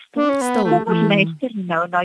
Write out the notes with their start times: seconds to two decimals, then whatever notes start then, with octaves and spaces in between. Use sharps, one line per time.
0.16 D4
0.29 C#4
0.41 B3
0.64 A3
0.87 A3